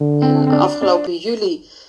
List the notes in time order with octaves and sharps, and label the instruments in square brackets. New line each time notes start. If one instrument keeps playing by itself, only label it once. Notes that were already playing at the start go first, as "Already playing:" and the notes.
Already playing: [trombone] D3
[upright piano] C4
C4
D4
D4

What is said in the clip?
En afgelopen juli